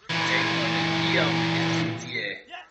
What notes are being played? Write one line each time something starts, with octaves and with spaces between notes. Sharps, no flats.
A#2 E3